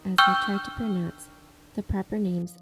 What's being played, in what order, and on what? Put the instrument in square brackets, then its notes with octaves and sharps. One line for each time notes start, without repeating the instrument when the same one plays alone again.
[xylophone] G5 C#6 E6 F6 G6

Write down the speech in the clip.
as I try to pronounce the proper names